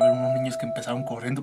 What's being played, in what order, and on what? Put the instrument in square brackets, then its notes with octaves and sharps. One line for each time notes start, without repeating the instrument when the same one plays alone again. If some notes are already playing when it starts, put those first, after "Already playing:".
[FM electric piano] E5